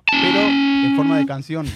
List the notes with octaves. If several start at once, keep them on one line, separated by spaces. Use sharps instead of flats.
C#4 A5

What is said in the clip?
pero en forma de canción.